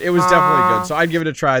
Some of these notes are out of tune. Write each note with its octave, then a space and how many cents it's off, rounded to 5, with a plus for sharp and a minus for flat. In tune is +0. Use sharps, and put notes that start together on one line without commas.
F#3 -35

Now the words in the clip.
It was definitely good. So I'd give it a try.